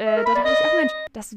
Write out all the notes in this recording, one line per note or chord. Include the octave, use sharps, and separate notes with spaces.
E5
A#4
B5
D5
D#5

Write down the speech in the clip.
äh, da dachte ich, ach Mensch, das